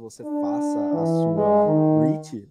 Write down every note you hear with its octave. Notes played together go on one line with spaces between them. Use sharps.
D4
E3
G#3
D#3